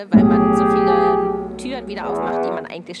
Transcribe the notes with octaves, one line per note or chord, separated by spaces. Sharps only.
B1 A2 G4 G#4
E2